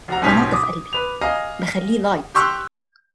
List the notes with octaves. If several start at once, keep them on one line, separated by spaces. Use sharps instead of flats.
F1 F#4 A#5
B1 G#2 B2 C#4 G4 B6
D6 D#6
B4 F7
D#5 F5 G#5 A#5
G4 C6 C#6 E6 F#6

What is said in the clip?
بنظف قلبي بخليه لايت